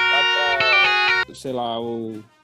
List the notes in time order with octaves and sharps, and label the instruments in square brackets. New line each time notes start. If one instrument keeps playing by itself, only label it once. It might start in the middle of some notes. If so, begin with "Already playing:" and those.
Already playing: [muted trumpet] F#4 [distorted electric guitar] A#4
[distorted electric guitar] A4
G4
G#4
A#4